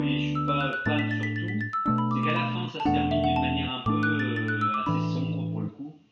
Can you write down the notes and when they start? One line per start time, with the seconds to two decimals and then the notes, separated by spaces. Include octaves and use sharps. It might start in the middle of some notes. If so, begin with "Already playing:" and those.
Already playing: D2 D3 B3 D4
0.35 E6
0.48 E6
0.61 F#6
0.73 F#6
0.86 A2 A3 D4 A6
0.99 B6
1.11 A6
1.23 B6
1.36 A6
1.48 B6
1.61 A6
1.73 E6
1.86 B2 A3 D4 E6
1.98 B5
2.11 D6
2.23 D6
2.36 B5
2.80 A5
2.85 E2 B2 A3 D4 F#5
3.11 E5
3.24 F#5
3.36 A5
3.86 A2 A3 D4 D6
4.03 F#6
4.19 A6
4.36 A6
4.48 F#6
4.61 E6
4.74 D6
4.86 A2 E3 D4 B5